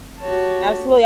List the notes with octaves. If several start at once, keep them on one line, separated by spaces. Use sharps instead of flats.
F#4 G4 C#5 A5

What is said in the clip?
Absolutely.